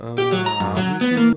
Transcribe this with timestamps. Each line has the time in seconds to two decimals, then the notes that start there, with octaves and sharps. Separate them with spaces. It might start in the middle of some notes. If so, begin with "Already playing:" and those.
0.18 G4
0.32 F#3
0.46 A#5
0.60 F#2
0.77 F#3
1.01 B3
1.17 A#3